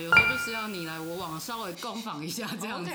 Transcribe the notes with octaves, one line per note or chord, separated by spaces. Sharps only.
F6 D7